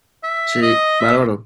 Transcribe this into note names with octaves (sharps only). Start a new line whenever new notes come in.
E5
D#5
E5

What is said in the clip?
Sí, bárbaro.